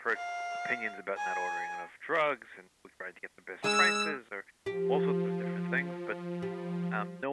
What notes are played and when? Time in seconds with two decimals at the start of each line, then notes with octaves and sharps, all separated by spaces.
0.16 F5
1.17 G#5
3.64 G#3 E6
4.66 F3 G4
6.42 G3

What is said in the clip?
heard opinions about not ordering enough drugs and we tried to get the best prices or all sorts of different things, but um, no